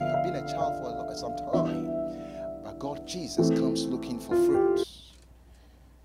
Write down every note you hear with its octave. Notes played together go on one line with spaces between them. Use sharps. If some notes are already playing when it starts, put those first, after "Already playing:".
Already playing: D3 F3 B3 D4 E5 F5
F5
F5
E3 G3 B3 D4 E5
E3 A3 C4
F4
G4